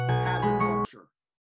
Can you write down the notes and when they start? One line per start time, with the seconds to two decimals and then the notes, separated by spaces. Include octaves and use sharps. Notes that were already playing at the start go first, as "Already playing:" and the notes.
Already playing: B2 F#5
0.08 B1 G#5
0.25 B3 G#5
0.42 G#3 B5
0.60 G#3 C#6